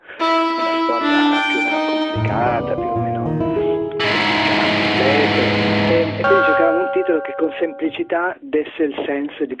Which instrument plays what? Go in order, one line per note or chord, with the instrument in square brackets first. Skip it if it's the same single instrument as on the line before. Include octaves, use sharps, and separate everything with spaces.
[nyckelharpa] E4
E4
D4
G5
D#4
[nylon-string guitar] A2
C#3
D5
B3
F4
A#2
D#3
E4
G#4
[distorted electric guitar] G#2 E3
[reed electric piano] C#5 G5 F6 G6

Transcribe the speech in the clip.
una storia più o meno complicata, più o meno complicate, complesse e, e, quindi cercavamo un titolo che con semplicità desse il senso di,